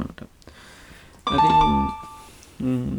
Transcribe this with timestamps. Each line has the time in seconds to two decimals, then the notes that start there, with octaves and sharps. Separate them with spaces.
1.27 D6
1.38 A5
1.49 A5
1.61 D6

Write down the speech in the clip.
అనమాట అది